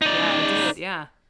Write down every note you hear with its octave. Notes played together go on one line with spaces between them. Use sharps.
D#4 D5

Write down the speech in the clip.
yeah, it did. Yeah.